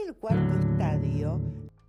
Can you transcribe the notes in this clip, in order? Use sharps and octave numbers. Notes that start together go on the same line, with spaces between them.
D#2 A2 D3 F#3